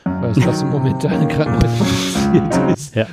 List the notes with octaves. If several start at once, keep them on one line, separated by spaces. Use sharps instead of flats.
F#2
D#3 F#3
C3
D#3 A#3 C#4
A#2
F#3 C#4
C#2
C#3 F#3 C4 D#4